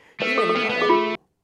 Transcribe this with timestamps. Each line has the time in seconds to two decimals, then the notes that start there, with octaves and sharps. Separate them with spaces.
0.21 A3 B4
0.38 A4
0.49 A4
0.55 B3 B4
0.63 A3
0.69 B3
0.82 G#4
0.89 A3 F4